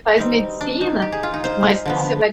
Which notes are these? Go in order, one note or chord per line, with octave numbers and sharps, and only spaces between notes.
B2 G3 C4 D#4
D4
D#4
G4
G#4
F4
D#4
C5
D3 F3 B3